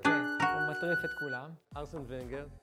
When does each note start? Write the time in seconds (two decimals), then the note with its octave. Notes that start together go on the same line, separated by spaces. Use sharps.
0.05 D4 G#4 F#6
0.40 F#4 A#4